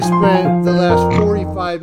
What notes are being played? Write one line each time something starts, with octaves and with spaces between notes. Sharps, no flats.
F3 G#5
C6
F3 A#5
G#5
F3 F5
F3 C5
F2 A#4
F2
D#3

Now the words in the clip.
spent the last 45